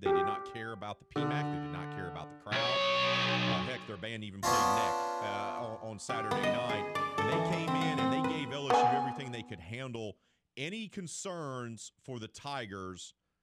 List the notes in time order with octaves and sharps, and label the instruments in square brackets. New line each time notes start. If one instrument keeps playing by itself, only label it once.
[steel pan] G4
[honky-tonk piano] D3
[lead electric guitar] B1 C#5
[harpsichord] B3 C#4 D4 F4
[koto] G4
B3
D#5
G#4
D5
A4
E3
E5
C4
F#5
C4
B4
[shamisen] B3 G#5